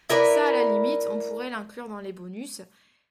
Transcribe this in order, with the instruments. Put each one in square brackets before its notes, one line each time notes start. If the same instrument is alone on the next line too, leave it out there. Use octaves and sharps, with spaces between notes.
[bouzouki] E4 A#4 B4 D5